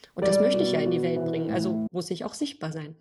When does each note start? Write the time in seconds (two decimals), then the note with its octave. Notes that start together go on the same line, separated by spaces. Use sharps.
0.22 G3 D5
0.53 B2
0.86 B2
1.16 E3
1.48 A2